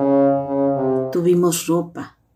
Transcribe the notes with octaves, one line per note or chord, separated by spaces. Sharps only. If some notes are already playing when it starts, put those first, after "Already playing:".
Already playing: C#3
C#3
C3